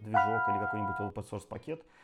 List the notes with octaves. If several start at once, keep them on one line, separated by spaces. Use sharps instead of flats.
F5 F#5 B5 F6